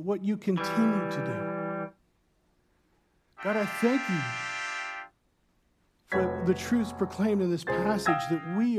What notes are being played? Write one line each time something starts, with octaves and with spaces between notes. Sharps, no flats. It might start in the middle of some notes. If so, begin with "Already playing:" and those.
E3 G3
D4 F4 G4 E5 G5
F1 F#4 B4 C#5 G#6 B6
C#2 G#4 C5 A6
F5 G5 D#6 E6 G#6 A#6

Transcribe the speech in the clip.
what you continue to do. God, I thank you for the truths proclaimed in this passage that we